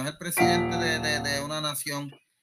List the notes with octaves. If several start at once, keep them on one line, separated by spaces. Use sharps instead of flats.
D#1 F3 F5 F#5 B6 D7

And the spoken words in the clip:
es el presidente de, de, de una nación